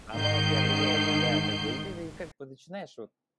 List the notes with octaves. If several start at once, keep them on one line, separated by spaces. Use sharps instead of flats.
G#2 D#3 G6 C7